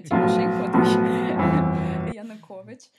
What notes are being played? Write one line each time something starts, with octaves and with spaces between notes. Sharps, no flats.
B1 A2 F3 B3 F4
B1 A2 F3 B3 F4
G1 F2 E3